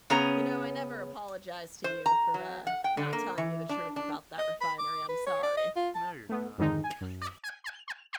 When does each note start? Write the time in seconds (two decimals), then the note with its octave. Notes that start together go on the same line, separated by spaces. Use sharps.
0.10 C#3 B3 C#4 G#4 A#5
1.84 C5
2.06 A#5
2.34 F#3
2.67 F#5
2.84 G5
2.97 D3
3.13 A#3
3.38 E3
3.69 D4
3.96 D4
4.39 D#5
4.61 B5
4.79 D6
5.09 B4
5.26 C#5
5.43 D5
5.57 D#5
5.76 F4
5.95 A5
6.29 A3 B3
6.58 F2 G#2 D3 D#3 G#3 D#4
6.84 G#5
7.01 F#2